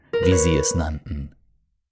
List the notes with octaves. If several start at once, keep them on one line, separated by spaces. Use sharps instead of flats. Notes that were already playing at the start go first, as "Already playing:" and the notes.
A#4
B4
C#5